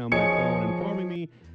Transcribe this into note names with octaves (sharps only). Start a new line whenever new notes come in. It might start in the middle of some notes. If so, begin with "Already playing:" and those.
F3 G#4 C#5 D#5 G#6 C#7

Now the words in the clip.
on my phone informing me